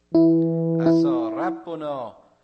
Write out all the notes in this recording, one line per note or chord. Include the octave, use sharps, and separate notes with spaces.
E3 E4
E4